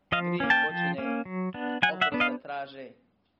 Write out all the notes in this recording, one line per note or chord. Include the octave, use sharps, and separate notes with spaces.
F3 D#5 F5
A#3 C#4
G5 A5
F3
A#3 C#4
F#3
B3 D4
F#3 F#5 G#5
E5 F#5
B3 D4
D#5 F5